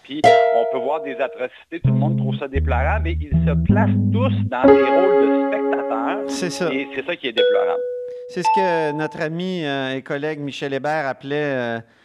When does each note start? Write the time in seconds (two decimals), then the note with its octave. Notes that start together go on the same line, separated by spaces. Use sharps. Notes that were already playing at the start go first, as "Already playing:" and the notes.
0.24 A#4 E5 F5
1.84 C3 G#3
2.55 D#2
3.32 D#2 E3
3.69 G#2 G3 G#3 B3
4.64 C#4 G#4
7.38 B4
8.45 A5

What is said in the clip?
Puis on peut voir des atrocités. Tout le monde trouve ça déplorable. Et ils se placent tous dans des rôles de spectateurs. C'est ça. Et c'est ça qui est déplorable. C'est ce que notre ami euh, et collègue Michel Hébert appelait euh,